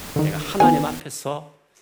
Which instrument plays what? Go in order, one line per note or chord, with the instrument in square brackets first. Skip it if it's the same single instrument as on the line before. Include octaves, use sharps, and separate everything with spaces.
[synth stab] D3 D#3
[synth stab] D#3 B3 [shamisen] G#5